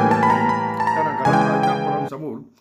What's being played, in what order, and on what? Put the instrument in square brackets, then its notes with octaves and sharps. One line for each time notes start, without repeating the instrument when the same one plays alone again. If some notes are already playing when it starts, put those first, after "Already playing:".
Already playing: [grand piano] A2 E3 G3 A#3 [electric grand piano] G5 G#5
[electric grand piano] A5
B5
A#5
B5
A5
A#5
[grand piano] C#3 E3 G#3 [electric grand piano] G#5
[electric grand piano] G5
G#5
G5